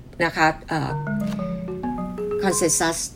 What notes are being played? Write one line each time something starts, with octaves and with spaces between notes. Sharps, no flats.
D3
G#3
F#3
F3
F#4
B3
F#3
G#4
G#4
C6